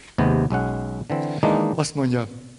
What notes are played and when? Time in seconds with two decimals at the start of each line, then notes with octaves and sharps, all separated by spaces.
0.18 D#2 C3 G#3 B3
0.50 B1 G#3 C#4 F#5
1.10 D3 E3 C4
1.43 D#3 E3 G#3 A#3 D4 D#4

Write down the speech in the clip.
Azt mondja,